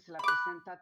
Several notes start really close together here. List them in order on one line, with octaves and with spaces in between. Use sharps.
B5 D6 F#6